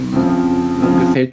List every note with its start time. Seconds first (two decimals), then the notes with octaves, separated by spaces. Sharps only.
0.12 F2 C#3 F3
0.81 F2 C#3 F3